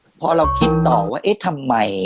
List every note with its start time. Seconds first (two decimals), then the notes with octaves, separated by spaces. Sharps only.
0.31 C#5
0.44 C2 C#6
0.61 E3 D#4 A#4 G5
0.92 D#6